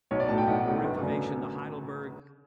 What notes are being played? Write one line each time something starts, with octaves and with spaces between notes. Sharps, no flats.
B1 C#5
D5
A2 F#3 A3 A5
G5
B1 F#5
A2 F#3 A3
G1
F#2 D3 A3